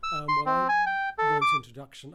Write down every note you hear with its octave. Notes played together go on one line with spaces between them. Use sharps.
E6
C6
C4
G#5
G5
A4
D6